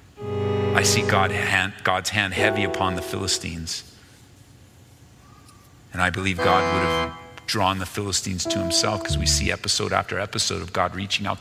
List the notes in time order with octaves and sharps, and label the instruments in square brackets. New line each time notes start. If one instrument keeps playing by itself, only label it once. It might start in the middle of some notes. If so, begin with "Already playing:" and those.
[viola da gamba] G2 B2 G#4
[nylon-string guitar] E4 F#4 G4 A4 B4
[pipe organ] E3 C6 G6 [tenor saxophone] B3
[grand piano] E4
[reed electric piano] D2